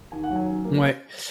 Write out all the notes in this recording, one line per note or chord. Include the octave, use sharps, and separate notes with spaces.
D#3 G#5
F#5
F#3
G#5
C#4
A#3